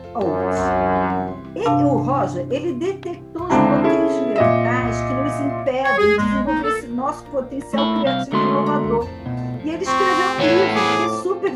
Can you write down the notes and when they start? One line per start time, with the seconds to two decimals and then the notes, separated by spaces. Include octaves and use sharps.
0.23 F#2
1.66 G2 C3 D4 F5 A5
3.50 C#2 D3 C4 D4 E4 A#5
3.83 C#4 E4 G#4 A4
4.36 A#2 D#5 E5
5.84 C#5
5.98 G#4
6.18 G#3
6.47 D#4
6.64 A4
7.74 A3 E4
8.04 C2 C4 F5
8.32 D3 G#3 A3 F#4 C6
9.26 B2
9.87 C4 C#6
10.39 A2 E3 B3 C#5
10.76 G#4 D6